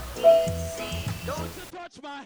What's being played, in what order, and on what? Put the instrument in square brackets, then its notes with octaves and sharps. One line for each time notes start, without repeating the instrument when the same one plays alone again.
[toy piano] B4 E5